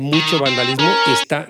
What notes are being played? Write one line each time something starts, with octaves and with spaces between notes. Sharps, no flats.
D#3
C4
C#4 A#4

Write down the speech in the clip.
mucho vandalismo, y está,